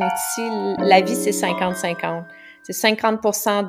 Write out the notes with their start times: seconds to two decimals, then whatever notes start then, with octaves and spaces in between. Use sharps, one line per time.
0.01 F5 F#5 A5 A#5 F6 F#6
0.78 F#3 D4 E4 G#4 C#5
1.47 E5 B5 C6 D6
1.71 G6